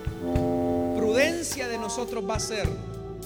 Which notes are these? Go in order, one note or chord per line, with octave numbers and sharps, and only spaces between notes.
F2
A#3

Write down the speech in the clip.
Prudencia de nosotros va a ser